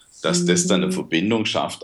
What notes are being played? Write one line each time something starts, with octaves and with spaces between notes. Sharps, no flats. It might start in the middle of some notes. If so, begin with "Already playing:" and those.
F3
F#3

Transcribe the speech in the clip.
dass das dann eine Verbindung schafft.